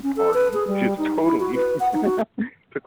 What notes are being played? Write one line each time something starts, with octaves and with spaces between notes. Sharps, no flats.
C#4
A4
B4
G#4
G3
D#4
E4
F#4
B4
F#5
D#4
F#4